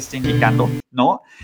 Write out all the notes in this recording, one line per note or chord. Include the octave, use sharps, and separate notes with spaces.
B2 D3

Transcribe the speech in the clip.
está indicando, ¿no?